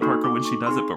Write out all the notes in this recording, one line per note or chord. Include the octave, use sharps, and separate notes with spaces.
A#3 D#4 F#4 A4 C#6
D6
C#6
C4 D#4 G#4 C6